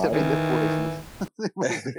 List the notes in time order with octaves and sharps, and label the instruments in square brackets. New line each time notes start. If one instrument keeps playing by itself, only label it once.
[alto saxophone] D#3 [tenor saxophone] E3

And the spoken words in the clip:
claro. vem depois, né?